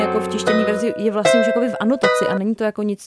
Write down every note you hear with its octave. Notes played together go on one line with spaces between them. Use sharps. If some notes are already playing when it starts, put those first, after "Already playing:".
Already playing: F#2 F#3 C4 A4 C5
B4 D#5
C5 E5
B4 D#5